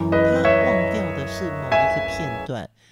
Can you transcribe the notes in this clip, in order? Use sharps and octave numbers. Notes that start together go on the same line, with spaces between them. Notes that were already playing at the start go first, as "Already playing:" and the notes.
Already playing: F#2 E3
B4 D#5
C#5 E5
E5 G#5